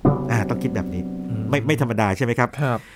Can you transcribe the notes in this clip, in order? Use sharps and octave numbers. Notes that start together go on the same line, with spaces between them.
C3 F#3 B3 D4